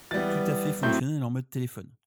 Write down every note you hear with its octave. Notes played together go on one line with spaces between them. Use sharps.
E3 G3 B3 A6
A2 F#3 A3 C4 G6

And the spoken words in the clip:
tout à fait fonctionnel en mode téléphone.